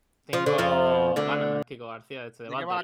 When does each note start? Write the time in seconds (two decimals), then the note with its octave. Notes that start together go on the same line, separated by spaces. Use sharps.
0.33 F3
0.46 D3
0.58 F2 F3
1.16 D2 D3